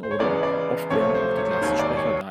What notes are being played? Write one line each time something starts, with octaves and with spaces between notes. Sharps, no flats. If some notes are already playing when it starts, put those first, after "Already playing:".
C5
C#5
C#2 C#3 E3 G#3 B3 D5
D5
D2 C3 F3 A3 C#5
C5
C#5
C5
E1 D#2 D#3 C#5
D5
C#5